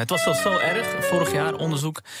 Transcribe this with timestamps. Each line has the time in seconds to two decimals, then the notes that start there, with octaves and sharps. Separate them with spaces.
0.13 F#2 E5
0.36 D#5
0.51 D#5
0.58 D3 E5
0.63 F#3
0.81 D5
1.03 F#2 C#5
1.26 G4
1.48 D3 F#3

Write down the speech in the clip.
Het was zelfs zo erg, vorig jaar onderzoek,